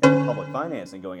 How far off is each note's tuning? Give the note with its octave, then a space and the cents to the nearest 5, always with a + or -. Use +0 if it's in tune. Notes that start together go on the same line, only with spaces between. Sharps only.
D3 +15 C#4 -5 C5 -45